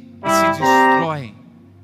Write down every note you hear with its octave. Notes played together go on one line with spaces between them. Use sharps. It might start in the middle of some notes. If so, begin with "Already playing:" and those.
G3 E4
C4 G4 C5 D5 A#5